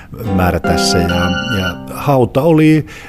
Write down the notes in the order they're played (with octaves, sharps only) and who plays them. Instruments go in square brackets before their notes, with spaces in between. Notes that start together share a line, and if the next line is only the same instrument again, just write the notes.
[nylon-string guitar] D#3 G3 B3
[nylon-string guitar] E3 C4 [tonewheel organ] G3 F5
[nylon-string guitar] C3 G3 G#5 [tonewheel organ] F6 F#6